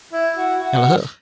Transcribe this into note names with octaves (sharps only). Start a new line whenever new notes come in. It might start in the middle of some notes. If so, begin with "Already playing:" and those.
E4
F#4
F#4